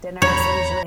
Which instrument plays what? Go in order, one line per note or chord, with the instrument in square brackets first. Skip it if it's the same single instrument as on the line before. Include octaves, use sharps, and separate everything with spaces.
[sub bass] E2 [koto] C#5 [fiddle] A#5 B5